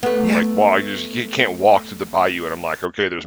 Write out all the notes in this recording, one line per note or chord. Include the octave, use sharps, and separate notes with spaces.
A3 B3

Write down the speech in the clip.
Yeah. like well, I just you can't walk through the bayou and I'm like, okay, there's